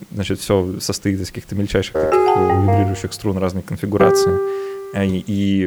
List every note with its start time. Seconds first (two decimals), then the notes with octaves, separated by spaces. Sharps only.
1.94 D#2
2.12 F#4 G#4
2.26 F#5 G5 A5
2.50 G2
2.68 A#3
4.00 G4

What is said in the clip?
значит, все состоит из каких-то мельчайших таких э, вибрирующих струн разной конфигурации. Э, и, и